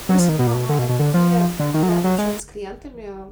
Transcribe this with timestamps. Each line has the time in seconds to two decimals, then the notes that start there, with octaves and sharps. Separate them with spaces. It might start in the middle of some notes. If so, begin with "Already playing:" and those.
0.09 F#3
0.19 F3
0.29 D#3
0.39 B2
0.47 A#2
0.54 B2
0.69 D3
0.79 B2
0.89 B2
0.99 D3
1.14 F3
1.59 D3
1.74 D#3
1.83 F#3
1.89 F3
2.04 F#3
2.18 G#3